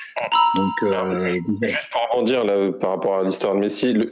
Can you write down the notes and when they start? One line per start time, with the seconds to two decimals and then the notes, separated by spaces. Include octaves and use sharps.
0.32 A#5 B5 E6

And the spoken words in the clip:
Donc, euh, juste pour rebondir là par rapport à l'histoire de Messi,